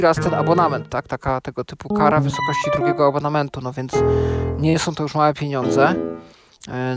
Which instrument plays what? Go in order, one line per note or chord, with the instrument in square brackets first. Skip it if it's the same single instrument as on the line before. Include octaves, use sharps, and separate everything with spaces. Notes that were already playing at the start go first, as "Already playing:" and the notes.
[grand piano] A2 [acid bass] D#3 [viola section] G#3 A#4
[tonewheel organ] G#3
C#3
B5
D5
F4
[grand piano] E1 G#4
[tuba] E2 [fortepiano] A2 [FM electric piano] C4 E4 G#4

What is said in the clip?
raz ten abonament, tak, taka tego typu kara wysokości drugiego abonamentu, no więc nie są to już małe pieniądze. E,